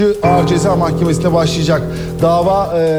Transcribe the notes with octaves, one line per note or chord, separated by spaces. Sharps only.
E1 B2 D7